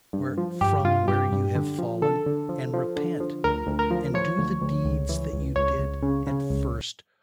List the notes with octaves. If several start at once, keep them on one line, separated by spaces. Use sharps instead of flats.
G2
F3
G2 G4
G2 F4
G2 G4
G2
D3
F3
D3 A4
D3
F3
F3
D3
F3
D2 A#4
D2
A#4
F3
F3 C#5
D2
D2
C#2
E3
C#2
C#2 C#5
C#2
C#3
C#3
C#2